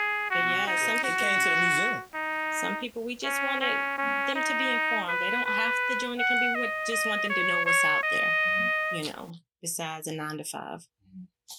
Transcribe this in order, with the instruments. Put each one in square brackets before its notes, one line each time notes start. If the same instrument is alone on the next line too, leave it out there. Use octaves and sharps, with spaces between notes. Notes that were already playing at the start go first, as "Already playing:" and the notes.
Already playing: [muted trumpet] G#4
F#4
D#4
F#4
D#4
C#4
C#4
C#4
D#4
B4
B4
F#5
D#5
D#5
C#5
C#5
D#5